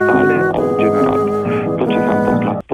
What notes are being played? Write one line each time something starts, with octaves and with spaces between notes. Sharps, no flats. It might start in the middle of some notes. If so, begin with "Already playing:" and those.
Already playing: G#2 F#4
G#1
E3
B3 G#4
G#2
G#1
G#2
A#1
E3
A#3
G#3 B3
G#2
A#1